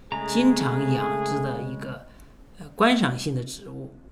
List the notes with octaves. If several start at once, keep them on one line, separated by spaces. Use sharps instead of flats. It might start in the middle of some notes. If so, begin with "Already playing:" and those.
C#3 G#3 A3 G#4 A#5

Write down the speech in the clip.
经常养殖的一个呃观赏性的植物，